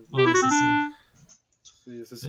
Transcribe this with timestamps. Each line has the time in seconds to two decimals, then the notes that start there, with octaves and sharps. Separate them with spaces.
0.18 G4
0.26 E4
0.34 F#4
0.42 C4
0.50 D4